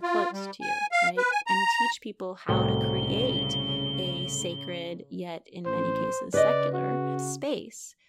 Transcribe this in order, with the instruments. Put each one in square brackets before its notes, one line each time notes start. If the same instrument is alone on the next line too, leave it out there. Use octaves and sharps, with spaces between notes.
[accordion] F4
G3
G#5
F5
B4
G#5
A#5
[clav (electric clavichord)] C2 F#4 G4 [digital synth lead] A2 [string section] C#3 [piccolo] G7
[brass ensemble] A1 [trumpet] C5
[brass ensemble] C#3 [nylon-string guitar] B4 D#5 [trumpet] D5
[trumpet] F#4